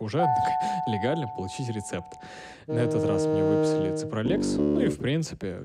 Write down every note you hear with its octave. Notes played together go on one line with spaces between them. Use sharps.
F#5 A5
D#3
G1
D2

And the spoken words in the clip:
уже легально получить рецепт. На этот раз мне выписали ципролекс, ну и, в принципе,